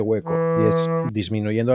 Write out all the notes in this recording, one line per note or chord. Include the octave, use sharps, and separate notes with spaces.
E3